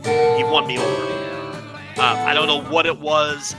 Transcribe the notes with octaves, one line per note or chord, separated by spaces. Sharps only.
B2 D3 A#4 F#5 A5
D#4 E4 G4 G#4 C5 C#5
B3 A4 F#5